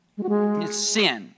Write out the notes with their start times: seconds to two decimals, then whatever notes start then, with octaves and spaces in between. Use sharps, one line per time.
0.17 G#3
0.23 F#4
0.29 G#3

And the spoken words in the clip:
It's sin.